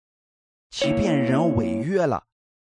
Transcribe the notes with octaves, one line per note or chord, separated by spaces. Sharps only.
A#3 E4 C#5